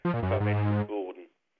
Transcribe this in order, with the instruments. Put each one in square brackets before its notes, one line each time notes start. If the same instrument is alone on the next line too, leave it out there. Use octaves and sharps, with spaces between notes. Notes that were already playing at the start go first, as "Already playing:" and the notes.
[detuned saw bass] F3
A#2
F#2
G2
G#2